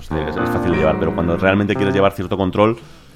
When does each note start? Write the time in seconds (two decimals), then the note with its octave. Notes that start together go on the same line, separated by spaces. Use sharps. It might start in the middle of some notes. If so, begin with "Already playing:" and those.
0.11 D#2 C5
0.37 A#2 C4 D4 D#6 F#6
0.70 G#2 F#3 A#6 D7
1.75 C3